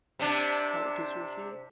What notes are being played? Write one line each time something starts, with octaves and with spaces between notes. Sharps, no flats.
C3 D4